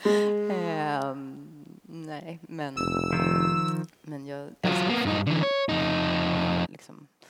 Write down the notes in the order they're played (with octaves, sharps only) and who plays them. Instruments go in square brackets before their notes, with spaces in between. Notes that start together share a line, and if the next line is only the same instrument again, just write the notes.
[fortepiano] G#3
[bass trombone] F1 [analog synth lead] E6
[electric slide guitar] D#3 F3
[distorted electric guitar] F#3 F4
A#3 B3
G2 D#4
D3 E3
C#5
F2 D#4